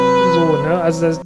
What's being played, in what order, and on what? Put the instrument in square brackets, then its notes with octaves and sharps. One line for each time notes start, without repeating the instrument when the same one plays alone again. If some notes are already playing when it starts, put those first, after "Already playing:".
Already playing: [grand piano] C3 F#3 C4 [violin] B4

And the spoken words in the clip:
So, ne? Also das,